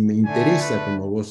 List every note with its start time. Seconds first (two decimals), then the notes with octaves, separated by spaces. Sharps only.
0.25 D3 A3 D4 G#5
0.62 B4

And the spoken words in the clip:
me interesa como vos